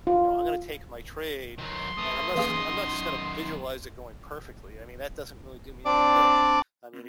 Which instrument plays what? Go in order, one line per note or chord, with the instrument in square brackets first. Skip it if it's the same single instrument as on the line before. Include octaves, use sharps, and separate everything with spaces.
[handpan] F4
[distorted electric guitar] D#3 F#3 [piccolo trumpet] C6
[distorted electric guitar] A2 E3 [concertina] D#6
[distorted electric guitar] F#2 D#3 [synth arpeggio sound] E3 A#3 G#4
[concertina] C4 D4 D5 D6